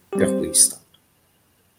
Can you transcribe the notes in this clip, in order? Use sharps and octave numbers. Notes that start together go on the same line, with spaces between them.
G3 C4 G4 C5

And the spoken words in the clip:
per questo.